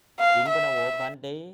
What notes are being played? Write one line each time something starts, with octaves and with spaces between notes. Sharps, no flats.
F5
E5